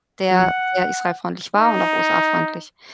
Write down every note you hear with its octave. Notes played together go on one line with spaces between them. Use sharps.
F#5
D#4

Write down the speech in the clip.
der mhm. sehr israelfreundlich war und auch USA-freundlich.